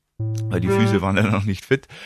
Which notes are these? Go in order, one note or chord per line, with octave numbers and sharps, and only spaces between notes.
A2
G3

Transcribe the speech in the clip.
weil die Füße waren ja noch nicht fit.